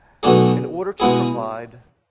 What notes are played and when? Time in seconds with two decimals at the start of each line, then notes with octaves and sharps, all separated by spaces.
0.23 B1 B2 A3 D4 G#4
1.00 B2 G#3 B3 E4 G#4